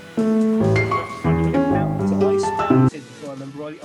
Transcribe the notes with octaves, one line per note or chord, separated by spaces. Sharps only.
A3
A1
C7
C#6
E2
C#4
G#1
G2
G4
A5
E6
C3